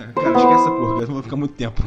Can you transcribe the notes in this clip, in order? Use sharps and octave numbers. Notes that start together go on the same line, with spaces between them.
C5
E4
B3
C5